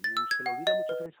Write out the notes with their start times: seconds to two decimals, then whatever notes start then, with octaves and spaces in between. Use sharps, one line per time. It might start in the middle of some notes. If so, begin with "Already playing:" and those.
0.04 A6
0.17 E6
0.31 G#6
0.46 F#5
0.67 D#5
0.89 B4